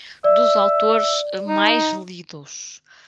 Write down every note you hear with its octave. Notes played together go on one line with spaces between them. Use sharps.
D5 E5
D#4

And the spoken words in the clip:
dos autores eh, mais lidos.